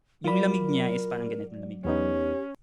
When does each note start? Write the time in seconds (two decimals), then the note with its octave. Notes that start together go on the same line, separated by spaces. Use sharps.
0.24 F#3 F4 A#4 D5 B5
1.85 E2 B3 C#4 D#4 G4